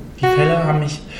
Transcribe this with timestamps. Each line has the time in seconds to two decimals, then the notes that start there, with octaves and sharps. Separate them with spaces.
0.23 F#4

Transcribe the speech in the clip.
die Fälle haben mich,